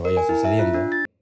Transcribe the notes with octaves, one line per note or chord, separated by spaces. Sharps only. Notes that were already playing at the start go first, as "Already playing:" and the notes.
A#4
G#5
E4
E5
F4
D4
A6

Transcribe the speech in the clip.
vaya sucediendo